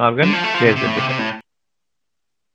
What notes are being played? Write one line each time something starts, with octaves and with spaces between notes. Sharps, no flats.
D3
F3
A3
F3
C3
C3
A2
C3
C3
A2